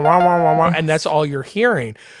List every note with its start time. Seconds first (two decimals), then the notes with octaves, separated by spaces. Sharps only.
0.05 F5
0.13 C#6
0.20 F5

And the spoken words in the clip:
wah, wah, wah, and that's all you're hearing.